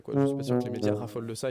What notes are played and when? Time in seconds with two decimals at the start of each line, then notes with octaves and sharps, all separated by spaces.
0.14 C#3
0.48 B2
0.82 G#2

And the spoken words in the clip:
Quoi. Je suis pas sûr que les médias raffolent de ça.